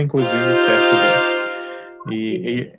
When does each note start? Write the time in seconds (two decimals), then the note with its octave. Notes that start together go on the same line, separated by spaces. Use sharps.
0.20 D#4 F4 G4 C5 F5